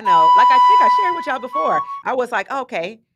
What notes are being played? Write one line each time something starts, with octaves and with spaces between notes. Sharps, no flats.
B5
C#6